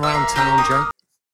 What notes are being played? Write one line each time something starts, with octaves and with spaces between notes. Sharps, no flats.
E5
A#3 F5
C#4 E4 G4 A#5
A#3 D#6
F6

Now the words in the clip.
around town, Jake?